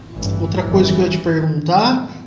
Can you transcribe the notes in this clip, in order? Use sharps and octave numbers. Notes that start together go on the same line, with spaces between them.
A1 G2 E3
G1 F#2